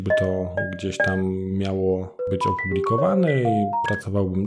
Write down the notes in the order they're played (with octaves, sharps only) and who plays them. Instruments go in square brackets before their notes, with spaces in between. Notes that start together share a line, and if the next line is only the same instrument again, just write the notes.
[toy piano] D#5
D5
D5
[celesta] B4
B5
B6
G4
C#6
C#5
C5
B6
F5
A#5
G#6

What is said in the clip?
by to gdzieś tam miało być opublikowane i pracowałbym